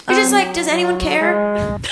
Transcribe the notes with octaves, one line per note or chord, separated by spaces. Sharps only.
F#3
F#3
G#3